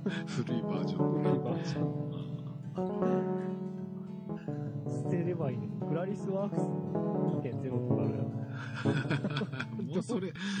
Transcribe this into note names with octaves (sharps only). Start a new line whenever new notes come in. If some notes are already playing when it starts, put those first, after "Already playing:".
Already playing: C#3 E3
E3 G#3
D3 F#3
E3 G#3
G#3
D3 F#3
D3 F#3
D3 F#3
C#3 E3
B2 D3
F#3
G#3
D3 F#3
E3 G#3
B2 D3
A2 C#3
B2 D3
D3 F#3
E3 G#3
D3 F#3
E3 G#3
E3
D3 F#3
E3 G#3
D3 F#3
B2 D3
A2 C#3
B2
A2 C#3
A2 C#3
B2 D3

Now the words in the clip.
古いバージョンの、ね。古いバージョン。ああ、あるある。捨てればいいのに、クラリスワークスの 2.0とかあるやん。もうそれ、